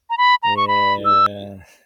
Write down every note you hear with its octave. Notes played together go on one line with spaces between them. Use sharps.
A#5
B5
A#5
C#6
B5
E6